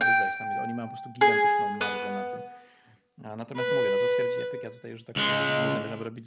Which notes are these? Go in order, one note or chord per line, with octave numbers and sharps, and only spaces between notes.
G5
G#4
B3
B4
C#2 G#3